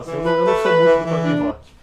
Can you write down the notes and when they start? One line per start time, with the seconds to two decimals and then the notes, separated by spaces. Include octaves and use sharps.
0.06 E3
0.26 B4
0.46 A3
0.65 B4
0.85 E3
1.04 E3
1.24 D4